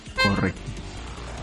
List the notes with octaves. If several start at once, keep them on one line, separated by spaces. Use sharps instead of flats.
C5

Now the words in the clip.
Correcto.